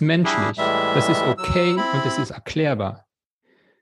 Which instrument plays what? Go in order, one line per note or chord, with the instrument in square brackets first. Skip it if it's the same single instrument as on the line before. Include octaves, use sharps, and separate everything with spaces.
[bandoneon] G3 D4 E4 G4 G#4
A2 E3 G3 G#3 E5
F#3 E6
C4 E4 B5